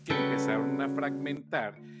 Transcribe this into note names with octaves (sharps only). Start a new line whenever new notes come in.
C#3 F#3 G3 A4 B4 G5